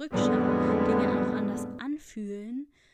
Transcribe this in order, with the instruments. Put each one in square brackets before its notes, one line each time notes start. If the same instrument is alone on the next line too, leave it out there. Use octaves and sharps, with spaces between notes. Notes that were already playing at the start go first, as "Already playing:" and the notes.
[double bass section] F2 A2 D3 G3 G#3 B3